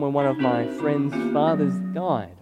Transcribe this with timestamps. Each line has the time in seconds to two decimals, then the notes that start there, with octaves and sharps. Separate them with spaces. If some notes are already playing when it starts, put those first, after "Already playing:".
0.19 D4 D#4
0.39 C4 D#4 F#4 A#4 C5 E5
0.78 D#3 C4 E4 D6
1.12 A#3 B3 C#4 F4 G4
1.48 F#3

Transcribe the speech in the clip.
when one of my friend's fathers died